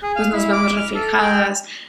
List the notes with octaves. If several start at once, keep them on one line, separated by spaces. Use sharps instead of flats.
G#4
F5
E4
D6
F6
A4
G5